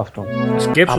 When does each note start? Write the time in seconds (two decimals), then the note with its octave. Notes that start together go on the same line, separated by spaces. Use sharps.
0.23 B2 A3 C#5